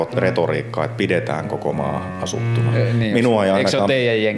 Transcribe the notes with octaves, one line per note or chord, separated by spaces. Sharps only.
B2
A#2
G#2
F#2
A#2